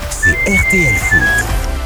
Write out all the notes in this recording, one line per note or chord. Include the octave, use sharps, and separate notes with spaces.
A6
C7
C#7
C7
A6
G#6